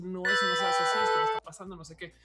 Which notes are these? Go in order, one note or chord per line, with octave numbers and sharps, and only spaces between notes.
B4 E6 F#6 G6 A6 B6
G5
A4